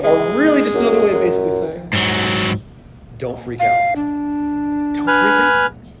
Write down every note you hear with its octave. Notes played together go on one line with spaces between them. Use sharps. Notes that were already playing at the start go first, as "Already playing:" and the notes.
G#3
F#2
F#2
G#2 F#3
F5
D4
B4 G#5 F6